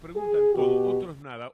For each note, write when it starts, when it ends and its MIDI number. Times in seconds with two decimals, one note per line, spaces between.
0.15 0.55 68
0.55 0.99 47
0.55 0.99 66
0.55 0.99 67